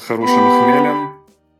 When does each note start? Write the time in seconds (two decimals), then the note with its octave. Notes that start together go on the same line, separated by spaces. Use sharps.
0.24 B3 G4 B5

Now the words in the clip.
хорошим хмелем,